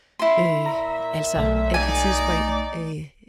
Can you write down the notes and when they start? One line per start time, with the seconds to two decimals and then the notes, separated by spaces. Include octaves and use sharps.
0.19 E4 C6
0.66 A#2 E5 A#5
1.36 B1 A3
1.74 D#4 D5 G#5